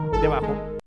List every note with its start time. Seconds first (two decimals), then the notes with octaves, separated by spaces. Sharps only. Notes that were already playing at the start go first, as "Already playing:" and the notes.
Already playing: D#3 A#4
0.12 G1 A4
0.42 G#3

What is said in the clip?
debajo,